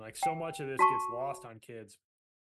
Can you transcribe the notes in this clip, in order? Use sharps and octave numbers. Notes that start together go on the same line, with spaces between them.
G5
F#4 A5 C#6